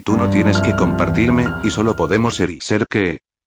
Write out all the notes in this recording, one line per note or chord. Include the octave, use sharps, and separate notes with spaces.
G2
F3
C2 F6
C3 F3
E2
C3 F3
F6